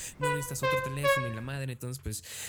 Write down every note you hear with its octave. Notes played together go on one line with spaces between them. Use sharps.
B4
C5
C#5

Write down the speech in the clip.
no necesitas otro teléfono y la madre, entonces pues